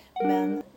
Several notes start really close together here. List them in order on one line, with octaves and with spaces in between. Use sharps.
F#5 A#4 D4